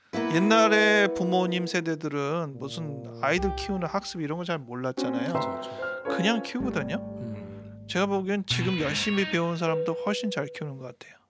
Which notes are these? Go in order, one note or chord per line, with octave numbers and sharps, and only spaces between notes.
A#3 B3 E4 B4
A#2
C2 G4
C4 C#4 F#4
B4 E5 G5 A#5 C6 E6
C5 F6
C#4 F4 A4 B4 C#5
G#1 G3 A3
B2
B4
D#2
G#2
C#5
D#4
B4